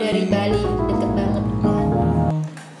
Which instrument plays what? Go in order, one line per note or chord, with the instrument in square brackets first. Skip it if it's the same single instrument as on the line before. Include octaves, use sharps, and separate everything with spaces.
[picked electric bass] F#3
G#2
[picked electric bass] A#1 [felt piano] G#4
[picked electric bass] G#2 [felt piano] F#4
[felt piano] E4
[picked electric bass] G#2 [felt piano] A#3
[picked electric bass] A#1
G#2
A#1
[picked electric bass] D#3 [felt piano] G#3
[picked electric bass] E2 [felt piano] C#3
[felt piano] A#2
[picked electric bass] E2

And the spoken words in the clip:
dari Bali deket banget Oh.